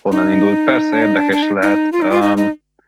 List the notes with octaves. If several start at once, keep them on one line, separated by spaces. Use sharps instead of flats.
D#4
D4
D#4
D4
D4
D#4
D#4
F4
D#4
F4
D#4
D#4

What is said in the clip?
honnan indult. Persze érdekes lehet, um,